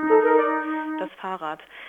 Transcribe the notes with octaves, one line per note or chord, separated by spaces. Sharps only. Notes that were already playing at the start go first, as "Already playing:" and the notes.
Already playing: D#4
A4
A#4
D5